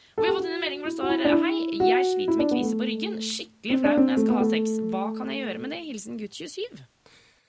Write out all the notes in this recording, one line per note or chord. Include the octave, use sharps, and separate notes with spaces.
A4
G4
F#4
E4
F#4
E4
D4
E4
F#4
E4
D4
B3
A3
C4
D4
C4
A3
B3
A3